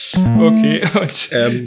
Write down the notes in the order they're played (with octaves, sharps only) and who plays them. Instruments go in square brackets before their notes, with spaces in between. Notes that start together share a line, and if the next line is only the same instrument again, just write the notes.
[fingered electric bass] F#3
A#2
A3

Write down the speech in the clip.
Okay, und Ähm.